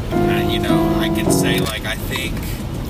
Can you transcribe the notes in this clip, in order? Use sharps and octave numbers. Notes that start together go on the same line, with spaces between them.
G#2 D#3 F4
G#2 D#3 E4
F#2 C#3 E3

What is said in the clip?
I, you know, I can say like I think